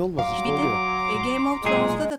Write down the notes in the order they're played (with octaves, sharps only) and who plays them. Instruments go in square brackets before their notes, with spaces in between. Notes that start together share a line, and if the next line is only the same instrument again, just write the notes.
[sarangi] F#3 [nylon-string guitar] F5 [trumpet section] A#5 C6 D6
[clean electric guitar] B1 A#2 G#4 [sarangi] G#3